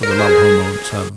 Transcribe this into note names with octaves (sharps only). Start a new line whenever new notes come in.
A#4
C5
G#4